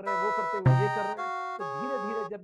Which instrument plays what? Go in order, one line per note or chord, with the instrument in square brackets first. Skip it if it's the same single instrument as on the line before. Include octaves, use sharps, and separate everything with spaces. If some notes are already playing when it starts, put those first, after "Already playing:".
[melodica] B4 E5
[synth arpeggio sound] C3 [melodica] D#5 G5 A#5
[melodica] F#4 F5
G#4 C#5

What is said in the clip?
रहे हैं, वो करते हुए ये कर रहे हैं तो धीरे धीरे जब